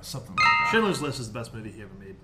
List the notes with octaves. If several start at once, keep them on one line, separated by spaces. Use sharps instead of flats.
A#5 D#6 E6 C7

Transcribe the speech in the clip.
something like that. Schindler's List is the best movie he ever made.